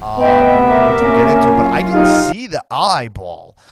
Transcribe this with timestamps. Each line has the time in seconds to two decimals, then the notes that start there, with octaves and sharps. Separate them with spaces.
0.18 D2 C3 B3 D#5 E5 G5
0.66 A#4 D6
1.00 A#3 C#4
1.52 F#3 F4
1.92 B1 D#4 G4 F5 F6